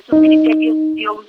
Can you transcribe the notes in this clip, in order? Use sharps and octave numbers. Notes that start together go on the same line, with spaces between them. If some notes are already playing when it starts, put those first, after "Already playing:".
D#4